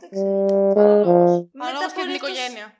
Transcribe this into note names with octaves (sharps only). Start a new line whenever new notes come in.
G3
G#3
F3